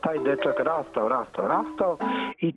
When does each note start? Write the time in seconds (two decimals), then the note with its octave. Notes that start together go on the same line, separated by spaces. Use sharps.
0.17 E4 G4
0.38 C#5 D5
1.50 D#4
2.00 G#3 A#3 C4 A4 G#5 B5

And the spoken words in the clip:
taj dečak rastao, rastao, rastao i